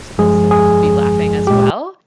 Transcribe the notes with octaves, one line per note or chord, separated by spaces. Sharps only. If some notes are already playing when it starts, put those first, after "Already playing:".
G2 F3 G#3 G#4
G#4
A#2 G#3 G4